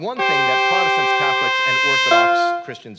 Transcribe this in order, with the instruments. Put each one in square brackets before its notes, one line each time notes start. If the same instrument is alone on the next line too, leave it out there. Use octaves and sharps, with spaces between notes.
[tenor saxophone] G4 [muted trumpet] C5
[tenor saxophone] F4